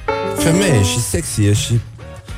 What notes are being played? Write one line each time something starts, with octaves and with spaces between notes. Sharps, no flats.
C#4 A4
G3
D4
C#3
B3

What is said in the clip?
femeie și sexie și